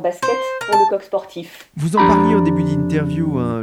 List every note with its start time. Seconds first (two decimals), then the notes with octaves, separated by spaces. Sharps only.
0.22 C5
0.61 A#4
0.72 A5
1.97 F2 D4 G4 A#5 B5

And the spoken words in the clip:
basket pour le coq sportif. Vous en parliez au début d'interview, hein.